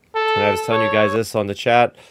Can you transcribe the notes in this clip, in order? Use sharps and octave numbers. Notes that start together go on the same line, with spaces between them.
A4
C#5